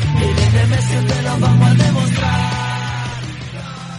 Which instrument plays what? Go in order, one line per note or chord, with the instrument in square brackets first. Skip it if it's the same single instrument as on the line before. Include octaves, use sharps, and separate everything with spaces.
[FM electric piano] E2 A2 A#3 C6
G#4
B2 D#3 F3 A3
F2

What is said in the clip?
El NMS te lo vamos a demostrar.